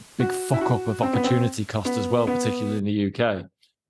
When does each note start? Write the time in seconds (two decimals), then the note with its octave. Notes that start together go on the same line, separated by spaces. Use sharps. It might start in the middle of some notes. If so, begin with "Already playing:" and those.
0.20 F#4
0.53 E4
0.61 F#4
1.02 C4
1.13 B3
1.24 C4
1.85 B3
2.27 B3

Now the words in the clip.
big fuck up of opportunity cost as well, particularly in the UK.